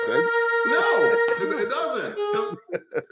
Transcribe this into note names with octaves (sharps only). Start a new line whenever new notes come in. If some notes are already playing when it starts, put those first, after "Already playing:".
Already playing: A#4
G#4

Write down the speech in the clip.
sense. No, it, it doesn't.